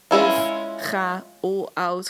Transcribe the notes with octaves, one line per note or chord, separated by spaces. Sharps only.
G#3 C#4 E4 F4